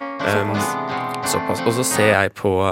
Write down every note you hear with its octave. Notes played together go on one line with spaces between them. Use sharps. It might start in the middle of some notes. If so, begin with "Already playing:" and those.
Already playing: A#3 C#4
F3 A3 D4 E4
C3 E3 G#3 B3 D4
B2 G#3 C4
E3 A3 C4 D4
F3 A3 C4
A2 E3 G3 B3 D#4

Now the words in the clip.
Um, Såpass. såpass. Og så ser jeg på